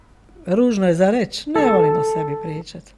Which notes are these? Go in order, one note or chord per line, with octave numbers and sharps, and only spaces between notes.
A4